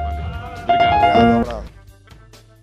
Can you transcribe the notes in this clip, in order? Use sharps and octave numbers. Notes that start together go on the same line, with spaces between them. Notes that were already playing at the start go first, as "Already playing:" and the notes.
Already playing: F5
F5
F5
G#5
F5
A#2 A#3 F5